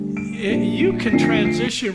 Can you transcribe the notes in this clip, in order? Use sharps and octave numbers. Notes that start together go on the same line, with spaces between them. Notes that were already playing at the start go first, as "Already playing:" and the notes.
Already playing: D2 D3 G3
D7
A#1 A#2 G3 D4
A#6
D2 D3 F3 C7
A#6
D7
C7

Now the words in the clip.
it, you can transition